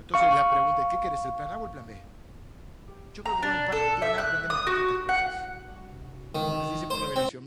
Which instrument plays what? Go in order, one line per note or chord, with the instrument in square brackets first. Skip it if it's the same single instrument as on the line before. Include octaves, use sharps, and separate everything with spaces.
[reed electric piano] F5 C#6
[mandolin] A#5
D4
A4
E5
F#6
D#6
F#4
F#5
[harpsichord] D#3
C5
C4